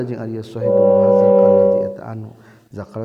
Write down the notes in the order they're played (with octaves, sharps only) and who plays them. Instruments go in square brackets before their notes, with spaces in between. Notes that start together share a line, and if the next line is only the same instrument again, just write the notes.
[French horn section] G3 B4 C#5